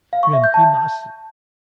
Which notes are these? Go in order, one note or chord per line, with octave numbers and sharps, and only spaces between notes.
F5
C#6
E5
G6
A5